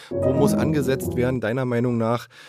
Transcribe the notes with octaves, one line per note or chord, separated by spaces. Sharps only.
F#1 C#5
D#5
E2 D#3 G#3 D#5
C#5
E2
B2 F#3 B3
E2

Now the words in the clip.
Wo muss angesetzt werden, deiner Meinung nach,